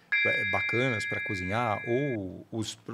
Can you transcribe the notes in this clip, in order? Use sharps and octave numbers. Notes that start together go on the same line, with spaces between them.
G#6 C7 D7